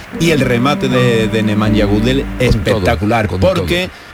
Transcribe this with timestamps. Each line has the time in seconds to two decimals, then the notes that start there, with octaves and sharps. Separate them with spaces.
0.13 G3 A#3 B3
0.91 C3 D6
1.65 G#1 A2 D4